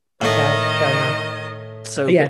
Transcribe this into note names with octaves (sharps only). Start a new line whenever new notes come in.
A2 D#3 A3 D#5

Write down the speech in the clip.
fel, fel na. So, yeah.